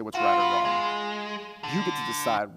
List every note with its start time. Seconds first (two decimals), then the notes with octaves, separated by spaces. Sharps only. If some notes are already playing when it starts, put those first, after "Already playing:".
0.15 F4 F#4
0.40 B3
0.65 G#3
1.64 D3